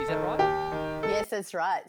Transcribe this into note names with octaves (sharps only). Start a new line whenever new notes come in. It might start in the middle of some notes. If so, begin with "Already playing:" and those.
Already playing: A4
D#3
D#2 G4
D#3
A4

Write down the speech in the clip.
Is that right? Yes, that's right.